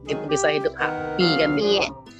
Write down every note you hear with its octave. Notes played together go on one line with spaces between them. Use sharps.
D#3 F#3 G#3 G#4
G4
D#3 B3 A#4 D#5 F#5
D#2 F#3 B3 F4 F5
F#2 F3 D4 G#4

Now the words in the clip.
gitu, bisa hidup api kan gitu. Iya.